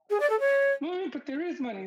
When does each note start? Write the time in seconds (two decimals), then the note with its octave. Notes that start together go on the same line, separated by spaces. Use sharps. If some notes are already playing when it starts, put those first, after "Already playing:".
0.10 G#4
0.20 D5
0.30 A4
0.39 C#5